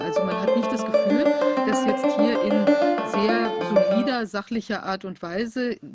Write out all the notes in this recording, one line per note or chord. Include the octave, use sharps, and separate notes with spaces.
A4
D5
A3
C5
A3
A3
D5
D4
D4
C5
C4
C4
C5
D4
D4
C5
D4
D4
F4
A3
A3
F4
A4
F3
D5
G3